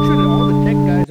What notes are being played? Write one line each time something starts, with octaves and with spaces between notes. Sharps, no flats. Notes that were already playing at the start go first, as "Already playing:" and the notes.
Already playing: C#3 G3 D4 D6